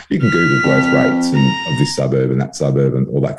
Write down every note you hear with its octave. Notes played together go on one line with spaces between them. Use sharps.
F6 B6
F2
A#5